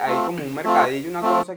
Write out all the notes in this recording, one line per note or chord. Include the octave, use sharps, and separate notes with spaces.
A3 C4 F4
A3 C4 F4
A3 C4 F4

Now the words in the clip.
hay como un mercadillo, una cosa